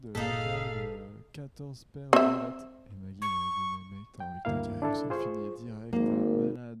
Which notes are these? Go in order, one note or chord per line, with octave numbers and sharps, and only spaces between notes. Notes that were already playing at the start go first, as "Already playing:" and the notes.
G1 A#2 D#4 G#4 A4 F5 B6
C4 E5
C#6
G5
D2 G2 A#3 E4 F5
D4 E4 A4
F4 G#4 C5 C#6
G#1 A#3